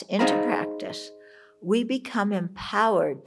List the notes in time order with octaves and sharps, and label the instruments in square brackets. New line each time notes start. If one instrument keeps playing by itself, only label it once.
[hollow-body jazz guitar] D#4 G#4 C5 F5 A#5 B5